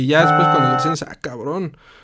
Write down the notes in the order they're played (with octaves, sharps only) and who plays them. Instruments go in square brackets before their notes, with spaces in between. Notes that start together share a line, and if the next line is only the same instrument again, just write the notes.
[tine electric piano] D#3 [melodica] C4 [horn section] D4 A4 F#5